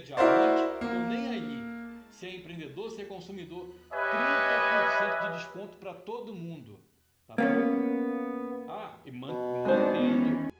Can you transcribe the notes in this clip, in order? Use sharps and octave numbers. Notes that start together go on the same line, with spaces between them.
E4 F#4 A#4 C5 D5
A#3
G4 B4 C#5 D#5 E5 G#5
A#3 B3 C#4
B2
D#3 G#3 C4 D4 C5
D#3 E3 B3 C#4